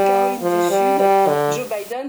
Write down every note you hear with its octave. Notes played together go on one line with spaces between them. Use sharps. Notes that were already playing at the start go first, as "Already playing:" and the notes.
Already playing: G3
F3
G3
G3
D3